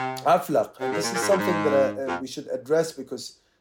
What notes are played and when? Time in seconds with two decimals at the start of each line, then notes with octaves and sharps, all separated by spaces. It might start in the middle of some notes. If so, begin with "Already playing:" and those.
Already playing: C3
0.81 C3
0.92 G#2
1.03 A#2
1.14 A#2
1.22 G#2
1.30 F#2
1.38 G#2
2.07 F2